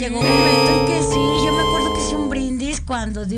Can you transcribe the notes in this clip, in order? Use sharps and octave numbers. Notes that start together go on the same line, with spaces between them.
C#3 A#3 C4 C#4 A4 D#6
G#2 C6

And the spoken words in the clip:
llegó un momento en que sí, yo me acuerdo que hice un brindis cuando di